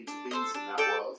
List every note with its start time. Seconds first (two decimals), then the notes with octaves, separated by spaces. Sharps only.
0.07 D4
0.31 A4 C5 D#5
0.54 D4
0.78 A4 D5 G5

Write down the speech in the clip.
intervenes in that world.